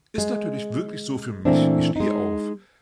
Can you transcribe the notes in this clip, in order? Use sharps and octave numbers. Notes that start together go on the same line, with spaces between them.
G#3
A#2 E3 A3 C4 D4
G#3 D#4